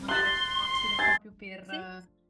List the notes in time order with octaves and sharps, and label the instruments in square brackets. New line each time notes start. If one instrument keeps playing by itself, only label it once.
[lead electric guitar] C6 [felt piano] F#6 A6
[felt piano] G#5 G#6 A6